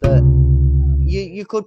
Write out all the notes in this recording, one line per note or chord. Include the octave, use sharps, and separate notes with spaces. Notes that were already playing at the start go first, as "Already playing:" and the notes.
C#2 C3